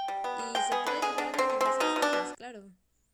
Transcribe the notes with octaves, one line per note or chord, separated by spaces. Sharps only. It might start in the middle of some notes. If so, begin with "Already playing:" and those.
Already playing: G5
G3
B3
G3
G#3 G5
B3 G#4
D3 B4
G#3 G#4
G#3 D4
D3 C4
D3
G#3 C4
B2 D#4
B2
D4
B2